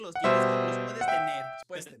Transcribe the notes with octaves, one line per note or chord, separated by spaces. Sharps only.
F#5
B2 G3 C5 E5
F#5
E5 G5